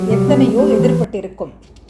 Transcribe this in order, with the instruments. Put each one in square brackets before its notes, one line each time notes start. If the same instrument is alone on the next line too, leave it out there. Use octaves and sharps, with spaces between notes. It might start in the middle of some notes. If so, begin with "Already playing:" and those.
Already playing: [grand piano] F#3 G3
[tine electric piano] C3 [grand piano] G3
[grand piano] B3 [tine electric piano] C4
[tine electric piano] A3
[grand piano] C5
[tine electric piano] G4
[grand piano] C5
[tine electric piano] E3 [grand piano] B4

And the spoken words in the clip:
எத்தனையோ எதிர்பட்டிருக்கும்.